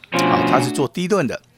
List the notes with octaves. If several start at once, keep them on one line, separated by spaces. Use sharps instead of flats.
B2 F3 A3 C#4 D4 F#4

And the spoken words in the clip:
啊，它是做低顿的